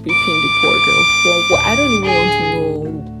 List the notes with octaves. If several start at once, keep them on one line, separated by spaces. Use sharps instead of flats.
D6
G#4